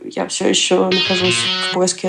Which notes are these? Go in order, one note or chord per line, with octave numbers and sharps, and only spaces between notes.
D#4
G#2 G#4
A#2
F#3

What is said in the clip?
Я все еще нахожусь в поиске,